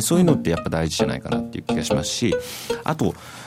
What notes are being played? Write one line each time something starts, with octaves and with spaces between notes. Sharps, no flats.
A#1
D#5
A2
A#2
A#2
G#2
B4
A#4